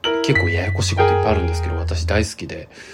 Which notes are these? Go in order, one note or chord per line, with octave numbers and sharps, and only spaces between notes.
E4 A#4 F#7
F#2 B6
G#4 A#4 G5
E2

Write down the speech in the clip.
結構ややこしいこといっぱいあるんですけど私大好きで